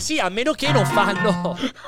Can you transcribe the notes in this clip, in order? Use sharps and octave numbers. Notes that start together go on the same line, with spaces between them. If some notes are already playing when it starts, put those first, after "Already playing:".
C#3 F#3 B3
A#3 F4 F#4 G#4
F3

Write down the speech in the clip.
Sì, a meno che non fanno.